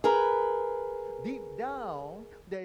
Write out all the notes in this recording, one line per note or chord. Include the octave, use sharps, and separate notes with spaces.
G#4 A#4 B4